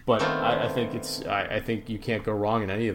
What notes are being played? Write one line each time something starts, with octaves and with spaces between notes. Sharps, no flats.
D#3 A3 B3 C4 D4 F4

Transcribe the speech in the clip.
but I, I, think it's I, I, think you can't go wrong in any of